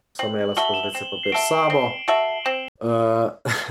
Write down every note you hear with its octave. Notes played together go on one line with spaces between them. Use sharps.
C4 F#7
F#4 A4 E5 G7
F#7
E7
F#7
C4 E7
C7
F#4 A4 E5 D7
C4 G7
F#4 A4 E5 F#7
C4 E7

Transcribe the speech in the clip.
sem imela skozi vece papir sabo. Uh,